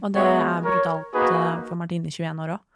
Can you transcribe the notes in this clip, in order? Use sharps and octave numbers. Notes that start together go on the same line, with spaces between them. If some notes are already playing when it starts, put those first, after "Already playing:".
G#3 B3 F#4 C#5 E5
A#4 C#5
A#3 D#4 F#4 G#4 B4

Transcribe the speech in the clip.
Og det er brutalt eh, for Martine 21 år òg.